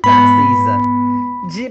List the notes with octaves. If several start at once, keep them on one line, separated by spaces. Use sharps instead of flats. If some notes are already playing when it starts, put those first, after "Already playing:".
G#2 B3 B5